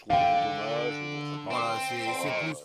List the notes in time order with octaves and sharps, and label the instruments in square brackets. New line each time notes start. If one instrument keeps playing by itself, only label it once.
[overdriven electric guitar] D3 [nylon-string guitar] F5 G5
[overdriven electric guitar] C4
A#2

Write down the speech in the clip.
trouve un mm. peu dommage, mais bon, ça parle. Voilà, c'est plus,